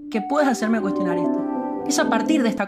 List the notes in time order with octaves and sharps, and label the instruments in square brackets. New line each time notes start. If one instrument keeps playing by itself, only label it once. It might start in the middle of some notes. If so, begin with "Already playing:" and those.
Already playing: [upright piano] D4
[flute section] F#5
G4
[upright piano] F#4 [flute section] C6
[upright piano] G4
D4 F#4
[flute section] D5
[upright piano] D4 F#4
[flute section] A5
[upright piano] D4
C4 E4
[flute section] G4
[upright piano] B3 D4 [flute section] C5
[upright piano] B3 D4 [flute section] F#5
[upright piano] A3 C4 [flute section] A5
[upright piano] A3 C4 [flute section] C5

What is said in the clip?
que pueda hacerme cuestionar esto. Es a partir de esta